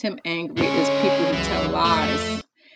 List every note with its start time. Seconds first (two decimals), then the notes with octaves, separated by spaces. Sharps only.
0.58 D3 G#3 C#4 C#5
1.32 C#2 F#2 E3
1.85 F2 A3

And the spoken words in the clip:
him angry is people who tell lies.